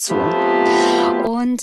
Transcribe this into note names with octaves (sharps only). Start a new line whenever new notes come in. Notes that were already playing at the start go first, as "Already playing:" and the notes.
F#3 A3 B3 C4 F4 G4